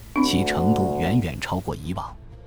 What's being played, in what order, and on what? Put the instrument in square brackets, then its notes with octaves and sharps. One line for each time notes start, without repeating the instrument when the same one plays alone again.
[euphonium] D2 [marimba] C4 D4